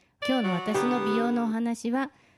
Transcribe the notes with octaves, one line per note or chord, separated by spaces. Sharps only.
D5
F#3
D3 A#3 B3 G4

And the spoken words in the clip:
今日の私の美容のお話は